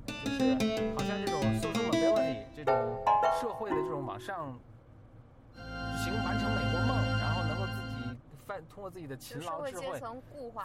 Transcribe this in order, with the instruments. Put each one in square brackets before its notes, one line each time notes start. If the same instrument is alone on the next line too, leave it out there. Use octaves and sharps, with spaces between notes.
[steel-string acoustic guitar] D4
C#4
C4
A3
G2
G3
G4
A2
E3
A#3
E4
C4
[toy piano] G#4 B4 C5 E5 G5 A5
D5 D#5 F#5 G#5 A#5 C6
B4 E5 G5 C#6
C#4 E4 F#4
[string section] A1 G#2 C4 F5 F6 G6